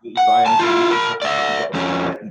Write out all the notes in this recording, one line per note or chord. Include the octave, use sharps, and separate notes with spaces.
F#5
G#5 A5
E4 F4
A#4 B5
D5 E5
F2 C#4